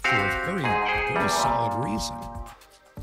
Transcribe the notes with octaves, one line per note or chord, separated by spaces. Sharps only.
C4 F#4 G4 F5
G#2 D#4 G#4
G#4 C5 F#5 G5
E2 G3
A#2